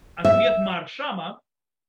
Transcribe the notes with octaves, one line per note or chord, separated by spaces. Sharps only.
E5